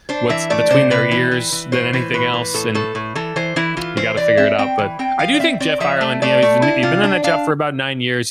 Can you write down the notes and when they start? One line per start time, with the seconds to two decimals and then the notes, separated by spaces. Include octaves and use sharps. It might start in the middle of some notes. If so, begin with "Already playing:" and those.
0.09 D4 C5
0.30 E3 E5
0.50 A3 D5
0.70 C3 C5
0.91 C3 B4
1.11 E3
1.31 E3
1.52 E3
1.72 A2 C5
1.93 E3
2.14 A2 B4
2.34 E3
2.54 A2 A4
2.75 A2 A4
2.95 A2
3.15 E3 A4
3.36 E3 C5
3.56 E3 E4
3.77 E3 F4
3.97 E3 C5
4.17 E3 D5
4.37 C4 E5
4.58 C4 G5
4.78 E3
4.99 C4 G5
5.19 F3 F5
5.34 D5
5.40 C4 E5
5.60 C4 D5
5.80 F3 E5
6.01 A3
6.22 A3 D5
6.42 A3
6.62 D4 E4
6.83 C3 F4
7.03 D4
7.24 D4 F5